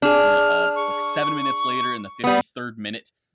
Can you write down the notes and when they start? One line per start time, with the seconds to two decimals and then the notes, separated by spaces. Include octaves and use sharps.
0.02 D4 G#4 F6
0.76 C#6
2.24 G3 B3 D#6